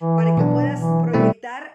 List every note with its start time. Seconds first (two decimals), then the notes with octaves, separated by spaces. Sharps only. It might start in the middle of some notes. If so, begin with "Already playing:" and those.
Already playing: E3
0.37 B2 F#3 B3 D4
0.75 E3
1.14 B2 G3 A3 C4 E4